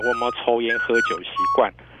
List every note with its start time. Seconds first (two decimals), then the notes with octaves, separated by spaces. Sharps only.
0.01 F#6
0.13 D#6
0.69 G#6
0.74 F#6
0.94 F#6
1.05 D#6
1.36 C#6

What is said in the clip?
我有没有抽烟喝酒习惯？